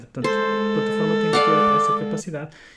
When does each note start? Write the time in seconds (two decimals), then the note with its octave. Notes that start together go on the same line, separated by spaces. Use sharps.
0.24 G#3 A4 C5
1.33 D5 F5 F#5 D6